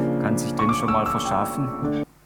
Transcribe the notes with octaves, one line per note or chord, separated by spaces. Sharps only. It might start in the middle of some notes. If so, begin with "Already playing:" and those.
Already playing: C#3 F3 A#3 D4
C#6
D6
E6
E6
G5
D3 A3 D4